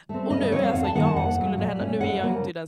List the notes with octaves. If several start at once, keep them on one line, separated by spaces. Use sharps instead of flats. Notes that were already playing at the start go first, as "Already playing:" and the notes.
A3 C4
C#3 D#5
D#5
F3 C4 C#5
F5
F2 F#5
A5
D#3 A#3 F#5
A5
F2 F#5
C#3 F#3
A#2
A3 C#4
F#2 F#5
C#3 F3 A#3 C#4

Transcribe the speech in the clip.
Och nu är jag så, ja skulle det hända, nu är jag inte i den